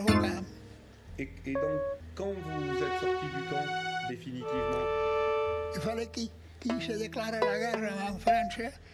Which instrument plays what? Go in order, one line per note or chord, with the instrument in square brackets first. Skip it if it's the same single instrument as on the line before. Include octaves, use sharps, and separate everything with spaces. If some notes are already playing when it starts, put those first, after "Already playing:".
[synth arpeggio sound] F2 G#2 G#3 A3 F4 A6
[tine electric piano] C#5
[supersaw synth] F#4
F#5
[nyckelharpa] A4 D5
[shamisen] E3
B4
A3
F5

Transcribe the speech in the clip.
au camp. Et, donc, quand vous êtes sorti du camp, définitivement? Il fallait qu'il se déclare la guerre en France,